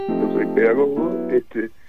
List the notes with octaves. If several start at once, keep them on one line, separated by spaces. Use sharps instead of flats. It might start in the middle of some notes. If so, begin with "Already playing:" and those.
Already playing: G4
F3 A3 C4 D#4
F#3 B3 E4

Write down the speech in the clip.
yo soy pedagogo, este